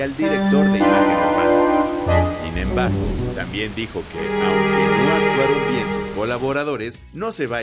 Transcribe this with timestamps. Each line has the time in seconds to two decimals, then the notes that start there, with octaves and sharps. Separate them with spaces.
0.21 G3 A6
0.80 D4 D#4 F4 B4 G5 C6
2.06 F2 D4 G#4 D#5 B6
2.55 B1
2.70 F#3
2.87 G2
3.04 E1
3.18 B2
4.14 D#3 G3 G4 G#4 A#4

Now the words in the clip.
al director de imagen urbana. Sin embargo, también dijo que, aunque no actuaron bien sus colaboradores, no se va a